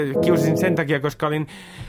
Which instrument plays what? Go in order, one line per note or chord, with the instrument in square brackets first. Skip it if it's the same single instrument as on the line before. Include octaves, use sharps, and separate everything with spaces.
[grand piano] A2 F3 G#3 B3